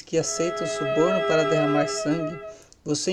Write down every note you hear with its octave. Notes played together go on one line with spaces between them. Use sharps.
G#4 E5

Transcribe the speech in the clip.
que aceitam suborno para derramar sangue. Você